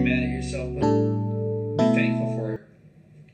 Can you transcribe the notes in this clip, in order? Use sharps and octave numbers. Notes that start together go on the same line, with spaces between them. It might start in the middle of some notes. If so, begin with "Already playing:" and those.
Already playing: C#2 C#3 F#3 B3 F#4
A2 G3 D4 A4
B2 A3 E4 A4